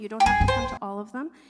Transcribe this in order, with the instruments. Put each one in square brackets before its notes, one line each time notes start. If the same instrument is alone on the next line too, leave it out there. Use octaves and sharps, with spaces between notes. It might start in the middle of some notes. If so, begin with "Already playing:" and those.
[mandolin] G4
[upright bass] G2 [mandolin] G#4
[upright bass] G2
[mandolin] C5